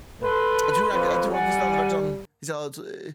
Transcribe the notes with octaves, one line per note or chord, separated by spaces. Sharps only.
A4 B4 C6
F2
G3 D5 F#5 G#5